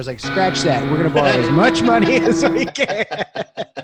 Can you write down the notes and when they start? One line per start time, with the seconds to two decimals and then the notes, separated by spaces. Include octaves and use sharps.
0.24 C#3 B3
1.24 E3 F#3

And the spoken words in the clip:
I was like, "Scratch that. We're going to borrow as much money as we can."